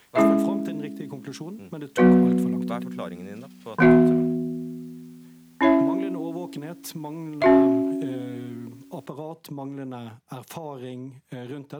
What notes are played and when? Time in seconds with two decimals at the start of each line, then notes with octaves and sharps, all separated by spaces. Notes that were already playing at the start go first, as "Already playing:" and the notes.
0.15 G#3 C#4 E4 G#4 E5
1.97 F#3 B3 F#4 B4
3.78 E3 B3 F#4 E5
5.61 C#4 E4 C#5 E5
7.42 C#4 F#4 E5